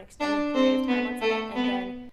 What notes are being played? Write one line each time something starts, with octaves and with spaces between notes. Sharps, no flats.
D4
C4
B3
A3
B3